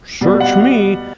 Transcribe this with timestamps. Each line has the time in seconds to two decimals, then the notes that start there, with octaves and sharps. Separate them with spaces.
0.21 B2 G3
0.40 F#5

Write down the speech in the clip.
Search me.